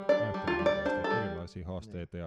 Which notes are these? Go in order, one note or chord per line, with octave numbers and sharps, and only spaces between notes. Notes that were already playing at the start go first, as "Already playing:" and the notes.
Already playing: G3
D4 D5
G3
F4
G3
D5
D4 C5
A4
G3